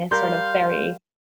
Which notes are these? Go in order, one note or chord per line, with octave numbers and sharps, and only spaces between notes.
G3 A#4 F5 C6 G6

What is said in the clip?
it sort of very